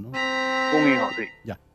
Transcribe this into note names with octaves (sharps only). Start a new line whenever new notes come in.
C4 A#5 B6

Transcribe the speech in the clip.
¿no? Un hijo, sí. Ya,